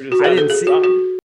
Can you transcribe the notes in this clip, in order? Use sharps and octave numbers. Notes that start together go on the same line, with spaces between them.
F#4
G#4
A4
G#4
F#4
F#4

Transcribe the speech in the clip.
I didn't see time.